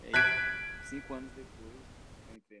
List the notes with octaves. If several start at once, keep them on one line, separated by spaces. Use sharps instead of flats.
F#6 G#6 B6 D7